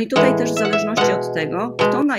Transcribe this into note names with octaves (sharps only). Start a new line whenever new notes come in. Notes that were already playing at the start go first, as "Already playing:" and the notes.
A2 E3 G#3 F#5
E5
F#5
E5
B2 G#3 F#5
B2 G#3